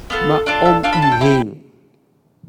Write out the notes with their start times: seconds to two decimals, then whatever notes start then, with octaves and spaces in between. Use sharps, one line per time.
0.10 B3 F4 A4
0.46 D4 F4 A4 D5
0.65 E5
0.83 D4 F4 A4 F5
0.93 B5
1.02 A5
1.12 G5
1.21 C4 E4 G4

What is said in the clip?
maar om u heen.